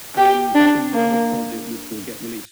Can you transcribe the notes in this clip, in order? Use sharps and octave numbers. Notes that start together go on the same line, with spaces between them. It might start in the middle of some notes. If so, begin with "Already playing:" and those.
G4
D4
A#3